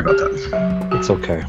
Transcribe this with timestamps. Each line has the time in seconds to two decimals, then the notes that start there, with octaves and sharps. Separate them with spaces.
0.08 G4
0.53 F#3
0.91 F#4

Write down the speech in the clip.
about that. it's okay.